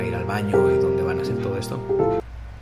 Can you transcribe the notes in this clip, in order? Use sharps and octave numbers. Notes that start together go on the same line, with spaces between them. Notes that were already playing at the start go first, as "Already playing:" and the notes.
Already playing: A#2 G3 A#4
C3 G3 G4 A#4
A#2 G3
G4
A2 F3 A3 F4 A4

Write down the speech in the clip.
a ir al baño y dónde van a hacer todo esto